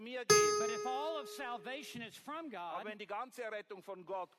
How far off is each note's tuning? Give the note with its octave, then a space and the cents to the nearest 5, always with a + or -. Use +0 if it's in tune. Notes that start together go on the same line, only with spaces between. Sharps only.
G#4 +15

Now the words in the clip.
mir gehen. But if all of salvation is from Aber wenn God, die ganze Errettung von Gott